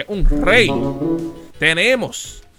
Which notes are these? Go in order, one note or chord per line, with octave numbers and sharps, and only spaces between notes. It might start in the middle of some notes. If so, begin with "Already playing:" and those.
D3
C#3
A#2
C#3
D3
E3